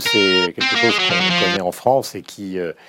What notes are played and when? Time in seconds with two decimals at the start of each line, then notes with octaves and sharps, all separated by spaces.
0.07 A#4
0.61 C4
0.75 A#3
0.89 G#3
0.99 F#3
1.10 F3
1.20 F#3
1.30 F3